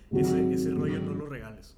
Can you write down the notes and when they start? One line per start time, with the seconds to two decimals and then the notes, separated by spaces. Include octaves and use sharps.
0.11 G#2 D#3 F#3 C4 F#4
0.76 G#2 D#3 F#3